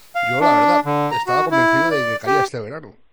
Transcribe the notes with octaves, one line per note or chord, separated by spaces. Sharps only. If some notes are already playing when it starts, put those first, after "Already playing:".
F5
D4
D3
A#5
F#4
E4
D5
G4